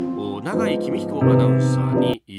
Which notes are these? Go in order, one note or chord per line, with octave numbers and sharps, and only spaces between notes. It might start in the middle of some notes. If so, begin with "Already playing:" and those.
Already playing: F3 C4 F4
G#2 F3 B3 D#4
C3 D#3 B3
C3 F3 B3 D4